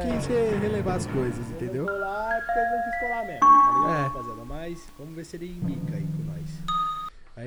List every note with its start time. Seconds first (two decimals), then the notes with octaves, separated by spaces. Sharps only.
0.10 F1 C#3 F#3
0.52 F#2 A#2 D3 F3
0.88 G#2 E3 D4
1.06 C2 G2 C3
1.88 F6
2.31 G#6
2.49 F5
2.93 B6
3.42 D4 C#6
5.62 D#3 F3 C#4
6.68 D#6